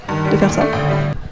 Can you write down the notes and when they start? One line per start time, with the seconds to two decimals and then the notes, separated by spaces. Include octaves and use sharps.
0.09 G2 D#3
0.25 D3 G3
0.41 A#2
0.58 A3 D4
0.73 A1 D3
0.89 A2 G3